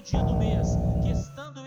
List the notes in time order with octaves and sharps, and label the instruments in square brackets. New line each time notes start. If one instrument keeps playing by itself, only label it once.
[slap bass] D1 A#1 D#3